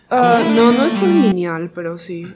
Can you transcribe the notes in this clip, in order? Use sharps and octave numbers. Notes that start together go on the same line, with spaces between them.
F3
A3
E4
D4
A#3
A#3
A3
G3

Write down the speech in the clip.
Ah, no, tienes- no es tan lineal, pero sí.